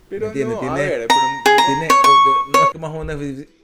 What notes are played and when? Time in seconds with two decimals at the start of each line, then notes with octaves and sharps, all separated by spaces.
1.10 A#5
1.46 G#4
1.58 A#5
1.90 C#5
2.04 C#6
2.54 C#5